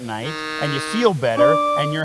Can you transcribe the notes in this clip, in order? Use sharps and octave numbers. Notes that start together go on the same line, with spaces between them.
D#3
D4 D5 B5 D6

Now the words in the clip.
night and you feel better and you're